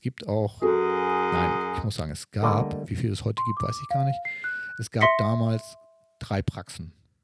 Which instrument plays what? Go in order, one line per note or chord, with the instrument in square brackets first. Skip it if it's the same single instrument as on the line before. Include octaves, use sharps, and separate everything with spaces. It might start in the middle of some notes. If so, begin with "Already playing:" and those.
[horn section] F#2 G#4 D#5 [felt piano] F#4 A4
[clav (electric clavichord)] D3 G3 A3 A#3 D5 D#5
[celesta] C6
D6
F5
C7
F#6
[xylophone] E5 C6 A#6 B6 C#7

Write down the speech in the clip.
gibt auch, nein, ich muss sagen, es gab, wie viel es heute gibt, weiß ich gar nicht. Es gab damals drei Praxen.